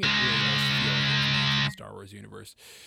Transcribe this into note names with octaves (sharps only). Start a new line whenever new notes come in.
C#2 G#3